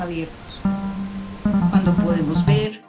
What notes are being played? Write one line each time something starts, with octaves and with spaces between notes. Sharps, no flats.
G3
G#3
G3
F3
G3
F3
G#3
G3
F3
D3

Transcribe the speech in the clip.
abiertos. cuando podemos ver,